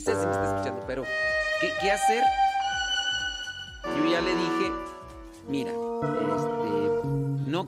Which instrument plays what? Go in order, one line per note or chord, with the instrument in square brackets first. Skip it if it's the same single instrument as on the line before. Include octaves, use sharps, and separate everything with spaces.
[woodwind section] G2
[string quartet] D#5
G5
F#6
[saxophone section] E2 F#3 D5 [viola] E4
[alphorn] A#3
[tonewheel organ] D3 B4 E5
A#4
C#3